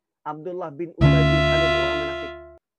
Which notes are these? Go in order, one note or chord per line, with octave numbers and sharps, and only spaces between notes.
D2 D3 C#4 F4 E5